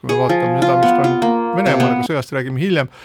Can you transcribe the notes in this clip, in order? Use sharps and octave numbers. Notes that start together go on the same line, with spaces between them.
G#4
F3
F4
B3
F4
A#3
C3
B3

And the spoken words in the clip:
kui me vaatame seda, mis toimub Venemaal, aga sõjast räägime hiljem,